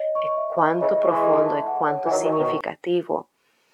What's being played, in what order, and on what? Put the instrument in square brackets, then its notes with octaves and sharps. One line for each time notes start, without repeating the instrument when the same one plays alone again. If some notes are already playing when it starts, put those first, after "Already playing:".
Already playing: [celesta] C#5 D#5
C#6
E5
B5
[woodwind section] C#3 E3 [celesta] D#5
[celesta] C#6
[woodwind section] E3 G#3
[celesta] A4
A5
F#5
C#5
[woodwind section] E3
[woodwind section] D#3 F#3 [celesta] C#5
[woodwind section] D#3 F#3
[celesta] C#6
[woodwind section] B2 D#3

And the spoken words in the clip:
è quanto profondo e quanto significativo,